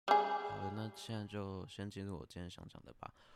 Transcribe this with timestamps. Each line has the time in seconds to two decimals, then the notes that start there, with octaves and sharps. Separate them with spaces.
0.08 G3 G#4